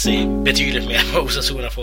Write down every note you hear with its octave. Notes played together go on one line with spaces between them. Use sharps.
G#3 C#4 F#4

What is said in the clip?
sig betydligt mer än vad Osasuna får.